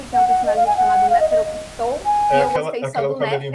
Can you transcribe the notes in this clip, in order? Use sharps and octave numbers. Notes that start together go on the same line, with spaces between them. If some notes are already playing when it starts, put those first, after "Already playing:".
F#5
F#5
D#5
F5
G#5
F#5
F5
D#5
D#5
G#5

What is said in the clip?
e tem uma personagem chamada Neferopictou, É e eu aquela, gostei só do Nefer.